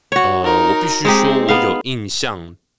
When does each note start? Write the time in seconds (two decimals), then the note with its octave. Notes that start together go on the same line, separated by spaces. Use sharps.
0.12 F#4 C#5
0.44 D#4 A#4
1.05 G#3 C4 D#4 G4
1.48 B3 F5